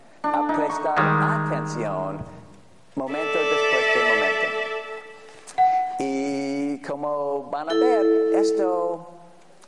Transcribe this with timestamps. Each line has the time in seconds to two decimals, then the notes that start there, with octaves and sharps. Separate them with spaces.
0.24 D4
0.49 D#4
0.70 C#6
0.97 D#3 G3 G#3
3.12 A4 D5 E5
5.58 F#5
7.70 E4 A4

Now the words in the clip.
a prestar atención momento después de momento. Y como van a ver, esto